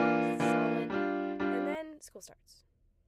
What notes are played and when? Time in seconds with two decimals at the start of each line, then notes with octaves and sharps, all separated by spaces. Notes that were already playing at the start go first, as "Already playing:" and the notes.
Already playing: E3 A#3 D4 F4
0.40 E3 A#3 D4 F4
0.90 G3 D4 F4
1.40 G3 D4 F4